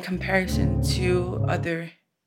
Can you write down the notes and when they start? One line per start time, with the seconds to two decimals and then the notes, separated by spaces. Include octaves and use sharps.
0.13 C2
0.45 D2 A2 C#3 C4
0.95 B2
1.35 G#1 G#2 C#3